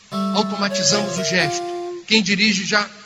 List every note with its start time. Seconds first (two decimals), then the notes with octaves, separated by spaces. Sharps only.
0.12 G3 A3 E6
0.70 C#5
0.90 C3 F3
1.16 A#4 E5
1.39 F4 G4 F5